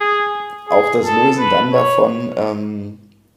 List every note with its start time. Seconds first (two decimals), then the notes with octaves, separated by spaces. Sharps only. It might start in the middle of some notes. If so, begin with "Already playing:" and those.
Already playing: G#4
0.68 G#4
1.04 A4
1.38 B4
1.73 C#5